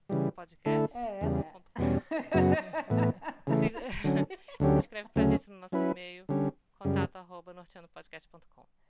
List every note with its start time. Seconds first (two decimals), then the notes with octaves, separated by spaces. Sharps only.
0.09 C#3 E3 G3
0.66 D3 A3 E4 A4
1.21 E2 C#3 G3
1.78 E2 B2 G3 C#4
2.34 F#2 C#3 F#3 B3 F#4
2.90 A2 E3 B3
3.47 C#3 E3 A3
4.04 D3 F#3 C#4
4.60 D2 D3 F#3 C#4 G4
5.16 D2 C#3 F#3 A3 C#4
5.72 F#3 C#4 E4 B4
6.29 D3 G3 C#4
6.85 F#2 C#3 G3